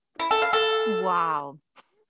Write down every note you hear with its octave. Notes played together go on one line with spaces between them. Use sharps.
E4
A4
F5
A4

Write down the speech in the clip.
Wow.